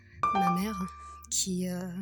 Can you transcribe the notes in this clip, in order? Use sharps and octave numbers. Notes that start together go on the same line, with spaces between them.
D6
G5
D6